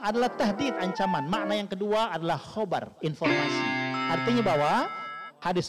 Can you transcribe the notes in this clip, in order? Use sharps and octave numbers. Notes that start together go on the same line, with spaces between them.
D#2 A#2 D#3 G3 C4 G4
E4 G4 A#4 B4 E5 F#5
A5
D#4 E4 C#5 F5 A5
C3 D4 F4 G#6 C7 C#7
E6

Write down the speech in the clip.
adalah tahdid ancaman, makna yang kedua adalah khobar informasi. Artinya bahwa hadis